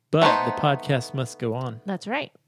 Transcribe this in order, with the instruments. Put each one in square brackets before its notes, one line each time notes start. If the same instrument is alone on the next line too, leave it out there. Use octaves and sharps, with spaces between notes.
[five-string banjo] G3 A3 B3 D#4 C5